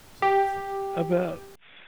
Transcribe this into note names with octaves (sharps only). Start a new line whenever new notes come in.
G4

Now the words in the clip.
So. Aber